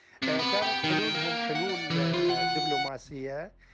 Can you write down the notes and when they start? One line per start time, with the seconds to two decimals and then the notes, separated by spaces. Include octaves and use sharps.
0.22 C3
0.39 B3
0.62 G4
0.84 D#3
0.99 G5
1.15 A#3
1.56 F#5
1.70 D5
1.90 E3
2.14 F4
2.30 F#5